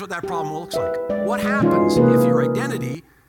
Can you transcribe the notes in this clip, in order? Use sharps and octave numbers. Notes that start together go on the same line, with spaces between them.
G4
B4 E5
G#3 D5
G#3
B2 E3 G#3 C#4 D#4 F4
C3 E3 A#3 G#4 B4